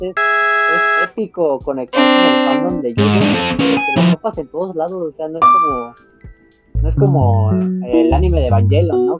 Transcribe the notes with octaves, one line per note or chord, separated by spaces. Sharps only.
G#4 E5
C4 D4
G#2
G#2 D4
C4 A4
C#4 B4
G#5
F3 E4
D6
A1
C#3
G2
F#3
E4
D2
G2
F#4